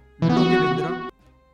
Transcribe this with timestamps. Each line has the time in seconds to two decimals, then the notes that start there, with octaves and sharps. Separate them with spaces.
0.22 E3
0.29 B3
0.37 F#4